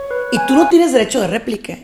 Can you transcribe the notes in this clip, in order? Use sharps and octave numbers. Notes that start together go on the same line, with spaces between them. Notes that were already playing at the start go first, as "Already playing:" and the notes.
Already playing: C#5
B4
G#5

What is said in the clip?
y tú no tienes derecho de réplica.